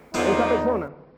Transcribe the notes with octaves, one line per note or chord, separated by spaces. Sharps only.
E2 A#2 D3 F3 B3 D#4 E4